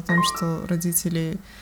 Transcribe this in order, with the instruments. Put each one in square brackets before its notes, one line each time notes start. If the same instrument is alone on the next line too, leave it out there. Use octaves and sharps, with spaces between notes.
[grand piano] A#6
C6
D6
E6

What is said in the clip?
том, что родители